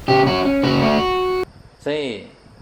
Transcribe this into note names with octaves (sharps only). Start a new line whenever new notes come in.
C#3 G4
C#4 F#4
C#4
C#3 F#4
A3